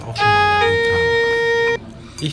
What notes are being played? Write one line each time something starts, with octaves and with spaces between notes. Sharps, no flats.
G#4
A#4